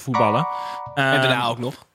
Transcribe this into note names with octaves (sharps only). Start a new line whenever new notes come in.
D5 F#5 A#5 B5 C#6 D6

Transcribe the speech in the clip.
voetballen. En Ehm, daarna ook nog.